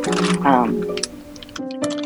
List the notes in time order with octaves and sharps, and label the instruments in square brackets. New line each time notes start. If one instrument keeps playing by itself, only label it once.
[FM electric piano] F3 F#3 F#4 G#4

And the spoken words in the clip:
um,